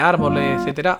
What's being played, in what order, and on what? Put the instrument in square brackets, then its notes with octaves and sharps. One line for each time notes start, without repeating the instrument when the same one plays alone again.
[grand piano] G1 [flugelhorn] F4